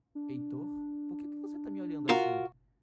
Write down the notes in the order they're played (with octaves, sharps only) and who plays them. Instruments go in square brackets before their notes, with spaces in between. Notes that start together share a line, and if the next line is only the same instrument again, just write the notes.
[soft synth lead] D4
[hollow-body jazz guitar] F4 F#4 A#4